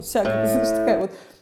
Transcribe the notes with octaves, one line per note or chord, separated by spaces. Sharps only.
A2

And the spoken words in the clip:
Вся такая вот